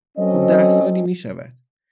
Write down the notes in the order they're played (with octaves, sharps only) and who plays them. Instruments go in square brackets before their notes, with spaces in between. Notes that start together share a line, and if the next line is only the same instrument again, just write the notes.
[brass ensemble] F#3 C4 C#4 A4 C5 D#5